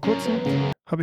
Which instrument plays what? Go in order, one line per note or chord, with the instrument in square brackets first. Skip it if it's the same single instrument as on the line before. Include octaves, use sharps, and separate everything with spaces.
[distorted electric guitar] F#2 [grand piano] C#4
[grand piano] B3
[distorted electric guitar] F#2 [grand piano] C#3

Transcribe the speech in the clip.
kurzem habe